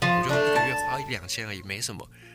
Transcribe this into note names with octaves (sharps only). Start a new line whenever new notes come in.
F3
A3 D4
A5